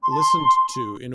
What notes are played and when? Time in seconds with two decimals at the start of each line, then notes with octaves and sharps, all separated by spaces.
0.03 C6
0.11 A5
0.19 C6